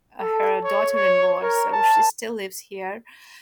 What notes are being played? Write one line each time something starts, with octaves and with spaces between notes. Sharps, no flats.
A4
C#5
C#5
A#4
A5